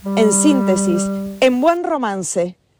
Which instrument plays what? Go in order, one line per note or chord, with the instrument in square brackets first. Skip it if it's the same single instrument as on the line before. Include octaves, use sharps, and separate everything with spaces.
[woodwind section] G3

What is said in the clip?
en síntesis, en buen romance,